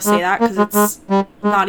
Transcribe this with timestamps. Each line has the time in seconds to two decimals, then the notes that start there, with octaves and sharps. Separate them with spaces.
0.06 G#3
0.40 A#3
0.57 G#3
0.74 G#3
1.10 G3
1.44 G#3